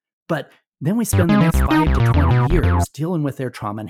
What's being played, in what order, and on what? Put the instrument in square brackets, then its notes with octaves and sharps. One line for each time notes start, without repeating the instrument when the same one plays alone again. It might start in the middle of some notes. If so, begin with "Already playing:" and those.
[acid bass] G2
G#3
E3
C2
D#4
C2
A#2
E2
B2
E1
F2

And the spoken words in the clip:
But then we spend the next five to 20 years dealing with their trauma and